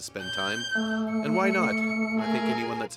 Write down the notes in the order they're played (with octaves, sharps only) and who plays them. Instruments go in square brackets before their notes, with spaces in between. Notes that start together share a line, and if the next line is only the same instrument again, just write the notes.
[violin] G6
[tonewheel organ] A3
[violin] C#7
G#4 A#4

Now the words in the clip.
spend time, and why not? I think anyone that's